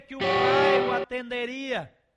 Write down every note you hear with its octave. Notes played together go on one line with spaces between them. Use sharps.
G3 C#5